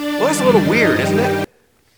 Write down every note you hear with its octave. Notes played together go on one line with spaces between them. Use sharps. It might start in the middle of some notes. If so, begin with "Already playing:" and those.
Already playing: D4 D5
F2 D#3 G3
G2 F3 D#4 D#5
G2 D#3 G3 G4 G5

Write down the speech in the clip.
well, that's a little weird, isn't it?